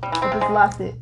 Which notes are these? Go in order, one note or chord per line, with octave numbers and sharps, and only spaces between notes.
G3
E3
C4
C3
G#3